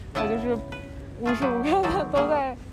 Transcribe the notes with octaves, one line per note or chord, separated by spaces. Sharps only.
C#3 B3 E4 B4 F#5 A5
B4
A3 F4 G#4
F#3 G4 B4
D#3 F#3 G#3 D#4 G4 A4
F#3 G3 A#3 G#4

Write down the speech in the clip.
我就是无时无刻的 都在